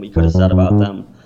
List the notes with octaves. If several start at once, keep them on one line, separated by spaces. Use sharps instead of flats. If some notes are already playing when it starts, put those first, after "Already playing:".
E2
F#2
F#2
G#2